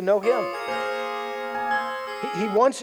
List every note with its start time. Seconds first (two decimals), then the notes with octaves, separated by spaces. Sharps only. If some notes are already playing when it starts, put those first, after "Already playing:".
0.23 F4 C#5 D6 D#6 C#7
0.53 G#4 A#4 G#6 C#7
0.68 A#3 C5 F6 A#6 F7
1.55 G#5
1.71 C5 E6 G#6
2.07 G#4 E6 C7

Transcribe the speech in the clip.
know Him. He, he wants